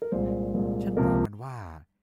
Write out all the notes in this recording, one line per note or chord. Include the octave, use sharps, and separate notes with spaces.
A#4
C2 A#2 G#3 C5
C2 A#2 G#3
C#2 C3 F3 A#3 A#4